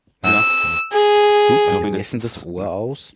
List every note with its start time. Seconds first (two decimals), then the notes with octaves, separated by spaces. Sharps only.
0.25 E6
0.92 G#4